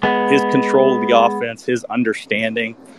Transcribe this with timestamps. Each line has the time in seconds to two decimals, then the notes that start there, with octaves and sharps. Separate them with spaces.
0.03 G#3 B3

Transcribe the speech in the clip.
his control of the offense, his understanding